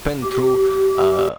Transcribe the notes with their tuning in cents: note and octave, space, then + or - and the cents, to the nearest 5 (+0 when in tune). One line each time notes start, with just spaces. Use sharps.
G4 -25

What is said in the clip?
pentru uh,